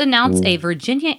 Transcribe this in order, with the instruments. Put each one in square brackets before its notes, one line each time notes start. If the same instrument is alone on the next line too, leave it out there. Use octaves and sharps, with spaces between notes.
[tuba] F#2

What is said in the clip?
announce a Virginia